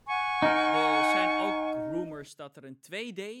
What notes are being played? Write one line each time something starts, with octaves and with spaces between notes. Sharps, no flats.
F#5 G#5 C#6
D#4 A#4